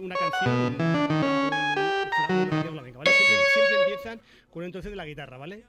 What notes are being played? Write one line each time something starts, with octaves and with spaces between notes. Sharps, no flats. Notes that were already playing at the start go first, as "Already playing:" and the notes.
C#5
F#5
B2
E3
D4
D#3
C#4
G#5
G4
A#5
F#3
D#3
C#5